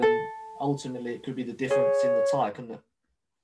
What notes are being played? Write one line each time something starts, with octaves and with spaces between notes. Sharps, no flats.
A4
G#4 C#5